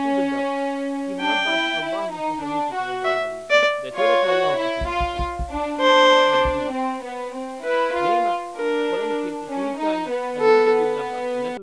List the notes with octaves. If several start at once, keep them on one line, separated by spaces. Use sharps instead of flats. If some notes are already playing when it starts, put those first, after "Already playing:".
Already playing: C#4
D4 G5
E4
E4
D#4
D4
F#4
E5
D5
F4 C#5
F#4
E4
F4
D4
D4 C5
C4
B3
C4
E4 B4
F4
D4 A#4
C#4
D#4
B3
A4